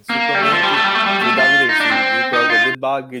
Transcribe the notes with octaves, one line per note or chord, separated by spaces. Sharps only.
A#3
G3
A3
F3
G3
A3
G3
A3
G3
A3
F4
D#4
D4
C4
D#4
F4